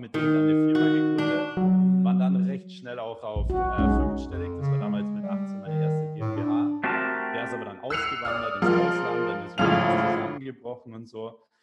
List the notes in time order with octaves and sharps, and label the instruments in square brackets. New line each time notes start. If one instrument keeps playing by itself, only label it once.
[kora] D#3
F#4
D4
[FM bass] F#3
[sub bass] A1
[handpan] F#4
[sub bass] B1 [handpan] G#3 C#4 D#4
[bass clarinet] F2
C#3
G#3
G3
D#3
A2
D4
[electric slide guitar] A3 C4 F#4 G4 A#4 A5
[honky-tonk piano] E6 F#6 C7 C#7 F7
D5 D#6 F6
F3 G#3 F4 A#4
G#1 A2 C#3 F3 F5 F7